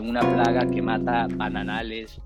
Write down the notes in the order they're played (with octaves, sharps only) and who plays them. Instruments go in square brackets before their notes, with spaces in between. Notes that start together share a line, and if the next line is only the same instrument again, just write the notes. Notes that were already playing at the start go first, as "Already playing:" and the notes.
[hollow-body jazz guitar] C2 F#2 C3 B3 F4 C#5